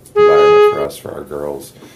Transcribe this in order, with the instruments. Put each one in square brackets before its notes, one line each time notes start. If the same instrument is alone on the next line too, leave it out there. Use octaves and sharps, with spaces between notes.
[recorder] G#4